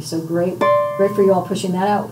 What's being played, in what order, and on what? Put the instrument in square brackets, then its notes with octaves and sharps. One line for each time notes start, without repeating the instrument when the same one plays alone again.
[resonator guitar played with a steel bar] D5 [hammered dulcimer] C6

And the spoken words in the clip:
So great, great for you all pushing that out.